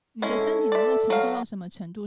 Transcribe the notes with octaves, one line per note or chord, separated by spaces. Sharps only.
G#3 C#4 E4 A4
D5 E5
F#3 F5